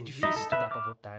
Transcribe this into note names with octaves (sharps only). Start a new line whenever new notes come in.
D#4 E4 D#5
A4
B4 E5
D6 F6